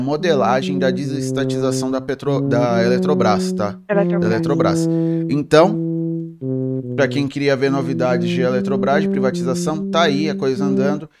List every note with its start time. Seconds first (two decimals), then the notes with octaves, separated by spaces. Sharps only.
0.19 G3
0.61 F#3
1.03 C3
2.27 C#3
2.69 F#3
3.93 F3
4.34 E3
5.59 E3
6.42 C3
6.83 B2
7.66 E3
8.08 F3
8.49 G3
8.90 G3
9.32 F3
9.73 G3
10.56 G3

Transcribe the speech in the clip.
modelagem da desestatização da, Petro, da Eletrobras, tá? Eletrobras. Da Eletrobras. Então, para quem queria ver novidades de Eletrobras, de privatização, tá aí a coisa andando.